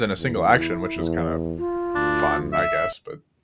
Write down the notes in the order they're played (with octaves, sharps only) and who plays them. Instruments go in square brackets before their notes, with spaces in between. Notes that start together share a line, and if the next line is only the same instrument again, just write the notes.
[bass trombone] E2
[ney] E4
[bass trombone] E2
[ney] F4
[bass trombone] D2 [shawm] D4
[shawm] E5